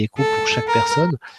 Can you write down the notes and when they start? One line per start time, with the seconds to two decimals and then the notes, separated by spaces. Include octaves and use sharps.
0.18 A4
0.67 A#4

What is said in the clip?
écho pour chaque personne